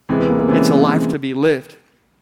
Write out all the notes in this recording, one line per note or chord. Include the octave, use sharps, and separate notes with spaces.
C3 E3 G#3 C4
B3
A#3
A#3
C3 E3 G#3 C#4